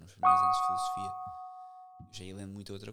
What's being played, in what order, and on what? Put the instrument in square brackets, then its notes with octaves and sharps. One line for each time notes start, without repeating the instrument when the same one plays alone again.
[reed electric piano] F#5 C#6 D#6